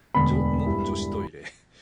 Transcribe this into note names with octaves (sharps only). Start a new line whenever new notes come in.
E1 D2 D3 B3 B5
G2 G3 E4